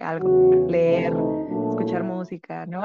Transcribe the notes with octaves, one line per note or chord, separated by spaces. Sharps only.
E2 C#3 F#3 F#4
D2 C3 E3 A3 E4
D#4
A#2 F#3 A3 D4
E4